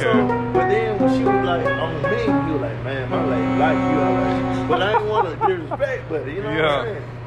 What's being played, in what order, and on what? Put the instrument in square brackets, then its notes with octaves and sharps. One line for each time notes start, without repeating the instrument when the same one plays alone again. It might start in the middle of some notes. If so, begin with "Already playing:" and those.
[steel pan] B3
A#4
F#4
C4
G4
C#5
C#5
C#4
[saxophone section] F#3 C4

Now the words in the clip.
So, but then when she was like on me, he was like, man, my lady like you. I was like, but I didn't want to disrespect, but you know what I'm saying?